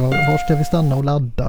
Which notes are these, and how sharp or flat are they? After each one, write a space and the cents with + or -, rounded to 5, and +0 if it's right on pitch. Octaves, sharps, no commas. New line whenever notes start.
F5 +25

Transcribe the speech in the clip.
Var, var ska vi stanna och ladda?